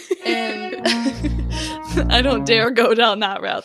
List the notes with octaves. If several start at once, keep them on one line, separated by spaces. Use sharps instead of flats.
F#4
A#3
A#1
D#4
A#1
C#3